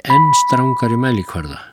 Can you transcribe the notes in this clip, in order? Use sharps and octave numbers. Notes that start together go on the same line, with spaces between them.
B5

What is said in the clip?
enn strángari mælikvarða,